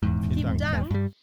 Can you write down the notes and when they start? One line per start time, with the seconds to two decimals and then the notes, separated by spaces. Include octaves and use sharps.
0.03 D#1 E2 G#2
0.91 G2 G3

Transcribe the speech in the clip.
Vielen Dank. Dank.